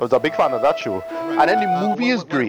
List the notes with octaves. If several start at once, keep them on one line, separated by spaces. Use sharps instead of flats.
E5
E4
F#5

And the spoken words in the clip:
I was a big fan of that show. Right. And then the uh, movie uh, is great.